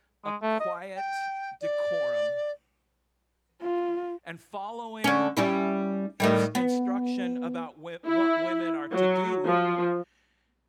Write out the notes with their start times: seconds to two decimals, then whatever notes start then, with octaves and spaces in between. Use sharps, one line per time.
0.25 G#3
0.42 A3
0.60 D#5
0.96 G5
1.61 D5
3.61 F4
5.04 D3 C#4
5.37 G3 C#4 E4
6.20 A2 D#3 G3
6.55 B3
8.06 E4
8.92 F#3
9.45 F3